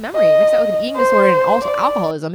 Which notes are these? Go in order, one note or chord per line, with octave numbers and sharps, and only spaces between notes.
D#5
C5
D5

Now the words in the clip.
memory. Mix that with an eating disorder and also alcoholism.